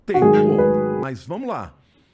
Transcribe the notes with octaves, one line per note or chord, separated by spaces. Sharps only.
F#4
G#2 D#3 F#3 G#4
B4